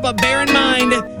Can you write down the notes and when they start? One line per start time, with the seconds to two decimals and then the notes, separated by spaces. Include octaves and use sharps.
0.18 E5 A#5
0.47 A#3 C#4 D#4 E4
0.80 A3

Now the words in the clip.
but bear in mind,